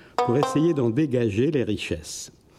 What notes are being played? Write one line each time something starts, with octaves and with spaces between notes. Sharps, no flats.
B3
C4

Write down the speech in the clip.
pour essayer d'en dégager les richesses.